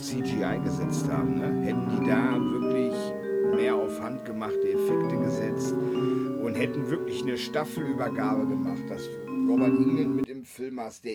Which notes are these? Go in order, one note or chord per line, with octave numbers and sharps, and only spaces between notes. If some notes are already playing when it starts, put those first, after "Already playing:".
Already playing: C#3
C3
F#3
C#3
D3 D4
D3
D#3 B3
C#3
C3 F#3
C3 F#3
B2 D4
C#3
C3
B3
C#3
F#3 D#4
G3 D#5
G#3 A#4
G4
G#3
A3 D#4
D#5
A#4
G4
G#3 D4
E3
C3 C#5
B2
C3
C3 A4
C3
C#3 F#4
C#3
C3 D4
C#5
B2 A4
F#4
A3
A#4
C#3 F4
B2
C4
C#3
C#3 A3
A#4
F4
C4
C3 C#4
B2
B2 C#4
C3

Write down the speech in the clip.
CGI gesetzt haben. Ne? Hätten die da wirklich mehr auf handgemachte Effekte gesetzt und hätten wirklich eine Staffelübergabe gemacht, dass du Robert England mit im Film hast, der